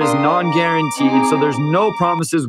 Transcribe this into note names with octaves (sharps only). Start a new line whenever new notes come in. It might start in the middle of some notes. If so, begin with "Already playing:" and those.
Already playing: A#3 D4 G4 C6 D#6
A#5 D6
C4 D#4 G#4 A#5 D6
A#5 D6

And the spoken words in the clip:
is non-guaranteed, so there's no promises